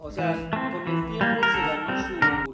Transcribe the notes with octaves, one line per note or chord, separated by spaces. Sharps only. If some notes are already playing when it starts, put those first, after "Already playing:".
E3
A3 C4
E3
G3 A#3
A#4
D3 A4
G3 C4
D3 A#4